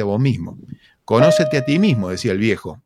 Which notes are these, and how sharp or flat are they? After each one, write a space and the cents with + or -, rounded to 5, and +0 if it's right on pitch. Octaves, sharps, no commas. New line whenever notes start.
D#5 -15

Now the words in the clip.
a vos mismo. Conócete a ti mismo, decía el viejo,